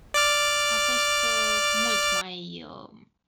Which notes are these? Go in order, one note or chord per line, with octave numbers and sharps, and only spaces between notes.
D5 D6 F6